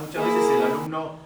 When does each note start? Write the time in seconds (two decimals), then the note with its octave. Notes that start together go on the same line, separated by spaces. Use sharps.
0.17 A#3 E4 G#4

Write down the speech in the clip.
muchas veces, el alumno